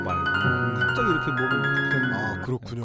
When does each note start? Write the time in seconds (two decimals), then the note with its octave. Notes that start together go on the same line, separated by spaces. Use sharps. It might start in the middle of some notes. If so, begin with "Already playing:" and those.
Already playing: C#3 F3 F#6
0.09 D#6
0.26 F#6
0.34 F6
0.41 B2 F#3 F#6
0.81 F#6
0.88 F6
0.97 D#6
1.10 F6
1.37 G#6
1.51 C#3 F3 F6
1.64 G#6
1.77 G#6
1.91 G#6
2.03 F#6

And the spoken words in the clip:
말고 음. 갑자기 이렇게 몸 그렇게 되는 거 아, 몰라요. 그렇군요.